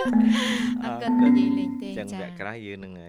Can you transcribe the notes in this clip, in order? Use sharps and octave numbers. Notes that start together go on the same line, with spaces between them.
B3
A3
B3
B3
B3
C#4